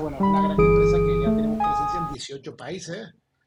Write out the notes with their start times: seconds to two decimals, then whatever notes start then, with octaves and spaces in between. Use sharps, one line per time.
0.20 G3 B5
0.57 G1 E3 G#4 D#6 D7
1.26 A3
1.60 G#5 D#6